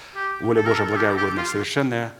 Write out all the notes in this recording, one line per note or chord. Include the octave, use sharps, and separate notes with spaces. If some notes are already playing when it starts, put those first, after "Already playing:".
G4
A4
A#4
A4
A4
G4
G4
F4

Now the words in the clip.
Воля Божия благая, угодная и совершенная.